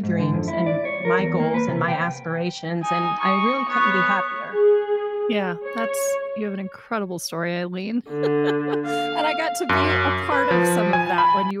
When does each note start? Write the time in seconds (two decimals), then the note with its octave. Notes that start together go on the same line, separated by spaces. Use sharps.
0.03 G#2
0.19 D3
0.34 F2
0.48 E4
0.66 D5
0.85 C#5
1.05 A#4
1.19 E2
1.40 A#3
1.54 B4
1.67 C3
1.88 G5
2.83 D#4 G#5
3.20 D#4 C#6
3.68 B3 C#5
4.53 G#4
5.65 C#5
8.09 D3
8.87 F5
9.69 F#2
10.32 B4
10.51 F3
10.93 G#5
11.18 B5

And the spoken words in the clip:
dreams and my goals and my aspirations. And I really couldn't be happier. Yeah, that's, you have an incredible story, Eileen. and I got to be a part of some of that when you